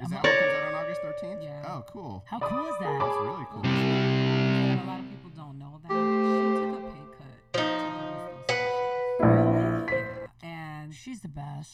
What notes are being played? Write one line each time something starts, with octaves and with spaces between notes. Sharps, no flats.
C#5 D5 A#5
D5 B5 D#6
G#4 A#4
G#4 C#5 A5 B5 D6
C3 G3
A3 G4 C5
F3 D#4
B4 F#5
A#1 E4
C5 B6